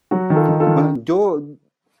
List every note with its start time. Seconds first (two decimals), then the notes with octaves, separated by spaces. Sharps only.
0.11 F#3 F#4
0.30 D#3
0.36 F4 A4
0.49 D#3
0.60 F4 A4
0.67 D#3